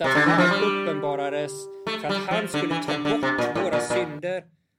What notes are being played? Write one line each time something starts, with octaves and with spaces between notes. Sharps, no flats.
C3
D3
E3
F3
G3
A3
G3
F3
D3
E3
D3
D3
C3
A#2
A2
A#2
A#2